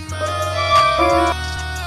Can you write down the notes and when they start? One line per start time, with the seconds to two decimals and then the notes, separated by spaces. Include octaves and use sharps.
0.21 D#5
0.53 E5 D6
0.98 E4 F4 C#5